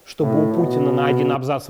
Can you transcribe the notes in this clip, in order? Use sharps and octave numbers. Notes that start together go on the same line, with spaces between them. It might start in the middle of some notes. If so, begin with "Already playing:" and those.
A2
B2